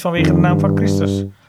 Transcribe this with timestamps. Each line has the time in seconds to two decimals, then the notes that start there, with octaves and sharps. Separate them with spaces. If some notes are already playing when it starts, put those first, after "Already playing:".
0.18 F2 D#3
0.46 G2